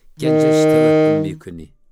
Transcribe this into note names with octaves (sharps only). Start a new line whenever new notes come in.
D#3